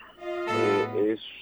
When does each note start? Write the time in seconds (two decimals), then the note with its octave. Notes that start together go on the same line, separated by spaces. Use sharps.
0.16 F4 D#5 F5
0.48 A2 B3 A4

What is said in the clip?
eh, es